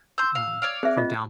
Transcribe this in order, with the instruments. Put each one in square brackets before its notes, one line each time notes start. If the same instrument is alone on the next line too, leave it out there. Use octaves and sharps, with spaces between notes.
[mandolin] C6 G6 [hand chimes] E6
[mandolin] F5
C#5 D5 F5
[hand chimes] C4 [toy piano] G#4 E5
[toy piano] F4 D#5